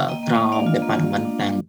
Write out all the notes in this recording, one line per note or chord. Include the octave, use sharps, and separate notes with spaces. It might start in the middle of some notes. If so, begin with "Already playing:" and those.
A#3 D#5 G5
A#3
A#3
D4 D5 F5
F4
A#3
F4
A#3
D4
D4